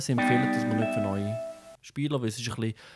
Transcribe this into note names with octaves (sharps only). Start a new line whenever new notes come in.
G3 B3 D#4 D5 G5
E5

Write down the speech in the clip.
Sie empfehlen das man nicht für neue Spieler, weil es ist ein bisschen,